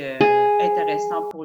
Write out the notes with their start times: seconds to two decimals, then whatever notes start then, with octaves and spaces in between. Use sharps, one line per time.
0.21 G#4